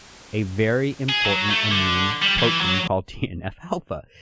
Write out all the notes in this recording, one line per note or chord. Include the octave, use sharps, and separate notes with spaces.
G#4
F#3
A3
D3
G3
E3
F#3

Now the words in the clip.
a very important immune protein called TNF alpha.